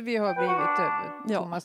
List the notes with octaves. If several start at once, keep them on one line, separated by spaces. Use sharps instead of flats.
G5
B4
F#4
D4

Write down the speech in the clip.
vi ha blivit över Ja. Thomas